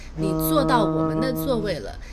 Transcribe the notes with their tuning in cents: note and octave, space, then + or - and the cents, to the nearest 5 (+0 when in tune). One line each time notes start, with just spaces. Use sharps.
D#3 +35